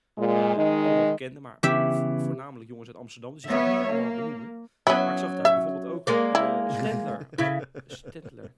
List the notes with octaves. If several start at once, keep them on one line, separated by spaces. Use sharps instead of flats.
A#2 G#3
D#3 G#3 D#4 D#5
C#3 E3 B3 G4 E5
F#3 B3 C#5 E5
A#3
F#3 B3 C#4 E4
E5
G#3 A#3 D5
E4
C#3 E4